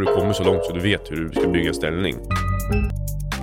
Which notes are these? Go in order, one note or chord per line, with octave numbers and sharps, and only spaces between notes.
G#4 A#4 C5 E5 F5
G#4 B4 D5
C#4 F4 G#4 A#4
F#2 D#6 B6
B1 G#3 G5 E7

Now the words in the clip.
du kommit så långt så du vet hur du ska bygga en ställning.